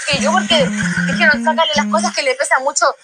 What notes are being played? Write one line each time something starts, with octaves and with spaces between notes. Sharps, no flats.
F3
G#3
A#3
F3
G#3
F3
F3
G#3
A#3
G#3